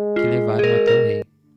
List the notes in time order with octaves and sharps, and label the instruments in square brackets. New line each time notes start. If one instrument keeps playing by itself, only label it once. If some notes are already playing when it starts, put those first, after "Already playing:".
Already playing: [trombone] G#3
[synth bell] F4
G#4
A#4
A#4